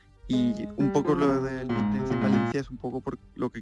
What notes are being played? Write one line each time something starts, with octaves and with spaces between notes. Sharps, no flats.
G#3
G3
F3
C#3
C3
A#2
G#2
C3
A#2
G#2
A#2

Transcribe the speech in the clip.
Y un poco lo de mi experiencia en Valencia es un poco por lo que